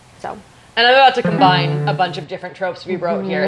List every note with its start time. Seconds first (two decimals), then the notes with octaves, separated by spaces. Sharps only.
1.25 F3
1.31 E3
1.38 C#4
1.45 D3